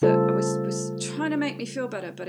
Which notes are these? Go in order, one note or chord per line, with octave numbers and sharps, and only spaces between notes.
C#3 G3 A3 F4 A4 C5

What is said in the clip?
that I was was trying to make me feel better, but